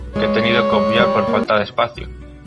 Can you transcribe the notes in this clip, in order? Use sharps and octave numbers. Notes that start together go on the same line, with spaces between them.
G#3 C#5
G#3
G#3
G3
A#3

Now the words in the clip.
que he tenido que obviar por falta de espacio,